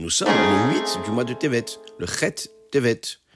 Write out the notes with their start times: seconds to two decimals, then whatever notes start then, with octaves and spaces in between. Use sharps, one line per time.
0.26 A3 C4 C#4 D#4 G#4